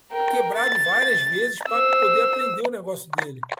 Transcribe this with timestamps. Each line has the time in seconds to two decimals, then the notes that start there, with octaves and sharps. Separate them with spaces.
0.12 A#4 G5
0.56 A6
1.69 C5 E6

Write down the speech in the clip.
quebrado várias vezes para poder aprender o negócio dele.